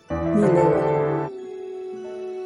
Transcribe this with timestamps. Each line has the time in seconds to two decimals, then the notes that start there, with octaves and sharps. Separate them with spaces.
0.10 E2 D5
0.26 E5
0.42 D3 C5
0.57 A4
0.74 D3 G4
0.95 E4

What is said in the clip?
Mileva.